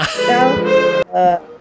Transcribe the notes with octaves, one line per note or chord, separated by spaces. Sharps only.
D3 F3 G#3 B4
C5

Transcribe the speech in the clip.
然后呃，